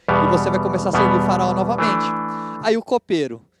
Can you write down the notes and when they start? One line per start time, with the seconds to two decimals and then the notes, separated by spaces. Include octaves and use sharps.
0.08 E2 B2 G3 B3
0.93 E2 B2 G3 B3
1.78 E3 A3 D4